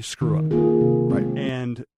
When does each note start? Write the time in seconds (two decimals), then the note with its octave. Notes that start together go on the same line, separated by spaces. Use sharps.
0.21 D#3
0.51 A#3 F4 G#4
0.81 C3
1.10 G#3 C4